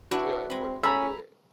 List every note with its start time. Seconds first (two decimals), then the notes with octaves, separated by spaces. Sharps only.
0.11 D4 E4 F#4 B4
0.50 G#3 C4 B5
0.83 C#4 G#4 A4 A#5 B5 E6